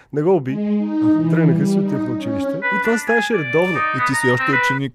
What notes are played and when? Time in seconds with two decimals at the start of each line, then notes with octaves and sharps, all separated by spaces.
0.45 G#3
0.78 D#4
1.12 E3
1.46 G3
1.80 D#4
2.16 C#4
2.62 B4
2.84 D4
3.08 G#5
3.34 D5
3.75 D#4
3.98 B3
4.14 A#5
4.39 C4
4.53 B4